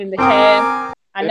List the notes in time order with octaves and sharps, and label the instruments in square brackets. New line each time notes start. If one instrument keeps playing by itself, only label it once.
[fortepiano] C4 G5 D#6 [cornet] A#4 [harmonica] G#5 D6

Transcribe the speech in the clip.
in the hair and